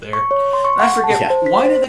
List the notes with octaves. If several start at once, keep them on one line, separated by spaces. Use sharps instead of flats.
C#6
C#5
C6
C#6
F#5
A5
C5
B6
C5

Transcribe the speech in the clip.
there. and I forget Yeah. why did the